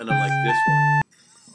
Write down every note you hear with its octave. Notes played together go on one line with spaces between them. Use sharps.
C#3 G5
G5
A5
D3